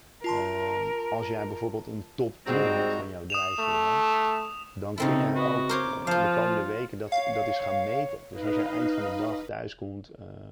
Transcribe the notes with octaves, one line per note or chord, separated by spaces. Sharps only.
F4 A#4 A5 C6
G#2 G3 C4 F#4 G#4 A#5
D#6 E7 F7
A3
C#3 C4 D#4 E4 A4
F#4 B4 D#5
A#4 C5 C#5 D6
F3 F4 C5 F5
C#5 F5
D#4 B4 D#5 F5